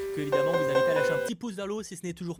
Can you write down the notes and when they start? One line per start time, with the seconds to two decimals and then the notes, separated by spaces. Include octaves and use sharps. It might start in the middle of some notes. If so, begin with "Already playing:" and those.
Already playing: G3
0.32 C5
0.53 C5
0.75 C5
0.96 B4